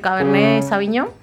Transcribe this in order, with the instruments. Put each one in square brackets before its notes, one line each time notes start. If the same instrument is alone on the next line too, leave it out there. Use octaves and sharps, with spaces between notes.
[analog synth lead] C#3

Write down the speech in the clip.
cabernet sauvignon.